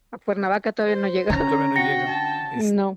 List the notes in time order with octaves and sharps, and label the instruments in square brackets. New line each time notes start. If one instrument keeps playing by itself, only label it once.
[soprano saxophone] C5
[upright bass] D3 [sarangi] C#4 [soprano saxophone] A#5
[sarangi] F#4 [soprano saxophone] G5 [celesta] A#6 C#7
[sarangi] A5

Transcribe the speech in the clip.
A Cuernavaca todavía no llega. Todavía no llega. No.